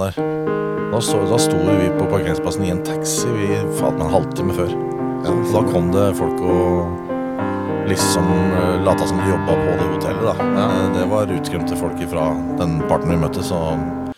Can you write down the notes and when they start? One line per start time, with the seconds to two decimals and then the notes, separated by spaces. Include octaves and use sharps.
0.17 D#3
0.47 G#3
0.77 G#3
1.07 D#3
1.37 D#3
1.67 D4
1.97 D#3
2.28 D#3
2.58 D#3
2.87 D#3
3.18 G#3
3.48 D#3
3.78 C3
4.08 C3
4.38 F3
4.68 G4
4.99 C3
5.28 F3
5.58 C3
5.88 C3
6.18 G4
6.49 F3
6.78 F3
7.09 C4
7.39 G2
7.68 D#3
7.99 G2
8.29 D#3
8.58 G2
8.89 G2
9.19 G2
9.48 D#3
9.79 G2
10.08 G2
10.40 B3
10.69 G2
10.99 F2
11.29 D3
11.59 F2
11.89 F2
12.19 F2
12.49 D3
12.80 G#3
13.10 F1
13.40 F2
13.69 F2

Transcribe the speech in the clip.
der. Da, så, da sto vi på parkeringsplassen i en taxi vi, faen, en halvtime før. Ja, Og da kom det folk og liksom uh, lata som de jobba på det hotellet, da. Men Ja. uh, det var utskremte folk fra den parten vi møtte, så